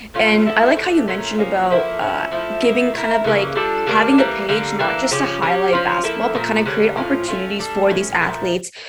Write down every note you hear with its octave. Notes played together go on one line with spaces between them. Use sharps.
A#2 A3 C#4 F4
F3 A3 E4
A3 D4 G4
A#2 A3 C#4 F4
A#2 F3 A#3 C#4
F3 A#3 E4 A4
F3 C#4 E4
F3 A3 E4
F3 A#3 E4
A3 E4 A#4
C#3 E3 A#3 C#4
G3 D4 F4 A4
D3 G3 A#3 D4
E3 G3 A#3
D3 G3 A#3
E3 A#3 D4
C#3 F3 C#4 G4
G3 C#4 G4
F3 C#4 F4
F3 A#3 E4 A4
A#2 F3 A#3
D3 G3 A#3 C#4
A2 F3 C#4 F4
A3 C#4 F4
G3 D4 A4
A2 F3 C#4
A#2 F3 A3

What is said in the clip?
And I like how you mentioned about uh, giving kind of like having the page not just to highlight basketball but kind of create opportunities for these athletes